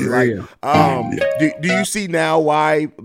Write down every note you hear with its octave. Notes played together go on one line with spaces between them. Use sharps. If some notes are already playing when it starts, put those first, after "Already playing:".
G#2 E3 A3 D4 F4 F5 G5
C#5 D#5
B2 E5 F#5